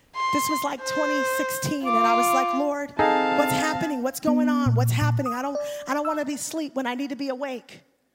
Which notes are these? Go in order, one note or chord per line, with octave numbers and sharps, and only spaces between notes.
C6
C5
F4 D6
C4 D#4 G#4 A4 F5 A5
B3
A#2
A#2
D#6
D5
E6